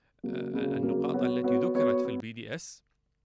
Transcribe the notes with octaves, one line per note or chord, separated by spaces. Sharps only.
C#3 F#3 A#3
C#3 F#3 A#3
C#3 F#3 A#3
B3 F#4 C#5
B3 F#4 C#5
B3 F#4 C#5
B3